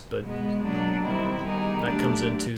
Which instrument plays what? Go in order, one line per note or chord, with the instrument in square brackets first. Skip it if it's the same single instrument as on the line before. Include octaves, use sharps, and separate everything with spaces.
[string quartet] B2 G#3 B3
B2 F#3 A#3 D4
D#3 G3 C4 E4
D#3 G3 B3 D#4 G#4
D3 F#3 A3 D4 G4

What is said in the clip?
but um, that comes into